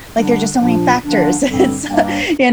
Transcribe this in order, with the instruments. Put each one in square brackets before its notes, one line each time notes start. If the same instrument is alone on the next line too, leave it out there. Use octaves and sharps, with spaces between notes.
[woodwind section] D3 G3 D4
A#2 F3 D4
D3 F3 A#3 D4
G2 D3 G3 C4
G2 G3 A#3 D4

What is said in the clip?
Like, there's just so many factors. It's, you